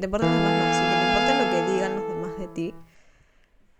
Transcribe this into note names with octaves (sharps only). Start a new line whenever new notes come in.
E3 B3 A4 F5 G#5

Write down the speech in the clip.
te importen los demás, no, sin que te importen lo que digan los demás de ti,